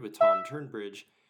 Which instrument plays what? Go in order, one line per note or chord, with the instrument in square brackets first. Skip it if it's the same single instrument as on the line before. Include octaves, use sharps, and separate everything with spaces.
[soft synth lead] E5